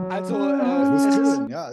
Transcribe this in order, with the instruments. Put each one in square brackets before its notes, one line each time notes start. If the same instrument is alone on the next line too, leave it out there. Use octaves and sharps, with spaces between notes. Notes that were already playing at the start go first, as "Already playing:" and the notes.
Already playing: [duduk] F#3
C#4
B3
C#4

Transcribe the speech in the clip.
Also äh, Das muss es kribbeln, ist, ja.